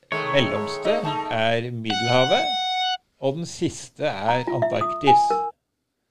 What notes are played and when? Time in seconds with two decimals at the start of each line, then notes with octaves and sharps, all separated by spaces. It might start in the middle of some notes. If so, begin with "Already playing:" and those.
0.12 D#3 G#3 A3 C#5
0.84 D#4 A4 D#5 E5
1.05 A3 D#4 A5
1.91 F#5
4.28 A#5
4.47 F4
4.62 E5
4.81 D#6
5.07 G#5
5.30 A#4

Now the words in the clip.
mellomste er Middelhavet. Og den siste er Antarktis.